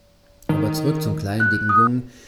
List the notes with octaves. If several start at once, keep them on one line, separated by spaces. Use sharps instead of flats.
D#3
F#6
D#6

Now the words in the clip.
Aber zurück zum kleinen, dicken Jungen,